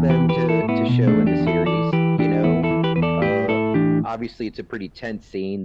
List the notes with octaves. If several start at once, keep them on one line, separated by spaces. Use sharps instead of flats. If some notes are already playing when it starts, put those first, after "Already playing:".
Already playing: E2
E3 G4 B4
G4 B4
E3
E4 A4
A2
B3 E4
B2
A3 D4
E2
D4 G4
E2
E4 A4
E3 A4 D5
E3 G4 B4
E3 D4 G4
E2 B3 E4
E4 A4
E3
G4 B4
E2 B4
A4 D5
A2 G4 B4
A2 E4 A4
E3 D4 G4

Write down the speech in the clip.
them to to show in the series. You know, uh, obviously it's a pretty tense scene.